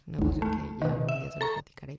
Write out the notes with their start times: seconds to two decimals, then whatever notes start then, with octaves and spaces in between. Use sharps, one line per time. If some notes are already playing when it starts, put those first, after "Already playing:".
0.19 G#1 D#2
0.42 A3
0.82 B2 D#3
1.09 E5
1.41 A4 A#5 C#6